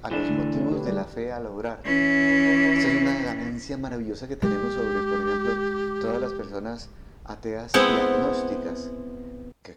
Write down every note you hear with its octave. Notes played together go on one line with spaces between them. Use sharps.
E3 D4
D3 A3
A4 C#5
G4 A4 B4
G3 D5
E3 C#4
G#3 G4
G#3 B3 C4 E4 F#5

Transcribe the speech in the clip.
a los motivos de la fe al obrar. Esta es una ganancia maravillosa que tenemos sobre, por ejemplo, todas las personas ateas y agnósticas, que